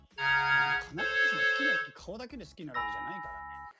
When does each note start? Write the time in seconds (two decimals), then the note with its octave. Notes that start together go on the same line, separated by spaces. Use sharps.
0.18 C#3 F#5 A#5 F6 G#6
0.98 A4 C5 C#5
2.74 G#5 B5 E6 A#6